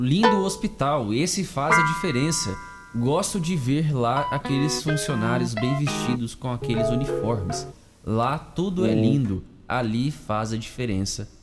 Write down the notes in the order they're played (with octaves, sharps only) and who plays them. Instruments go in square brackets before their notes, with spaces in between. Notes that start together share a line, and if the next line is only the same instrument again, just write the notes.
[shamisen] A4 B4
[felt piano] B5 D6 F6 G6 B6 C7
[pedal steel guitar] B5
B3 F#4
G#4 D#5 G6
F3 C6 G6
E5 F5 C6
D#3 G#3 F#4 G4 D#5
[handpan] C#3 G#4
[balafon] A4 E5
F4 A4 B4
F#4 F5
[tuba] A2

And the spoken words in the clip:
lindo hospital, esse faz a diferença. Gosto de ver lá aqueles funcionários bem vestidos com aqueles uniformes. Lá tudo é lindo, ali faz a diferença.